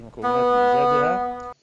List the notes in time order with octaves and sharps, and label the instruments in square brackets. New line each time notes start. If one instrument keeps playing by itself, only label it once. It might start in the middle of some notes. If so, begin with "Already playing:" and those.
[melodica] B3